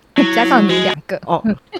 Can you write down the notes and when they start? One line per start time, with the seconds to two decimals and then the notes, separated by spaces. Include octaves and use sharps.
0.17 F#3 E4
0.44 E4
0.69 G#3 F#4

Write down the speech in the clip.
加上你两个哦，